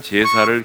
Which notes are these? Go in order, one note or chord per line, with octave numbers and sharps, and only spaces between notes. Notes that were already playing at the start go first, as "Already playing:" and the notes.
C#6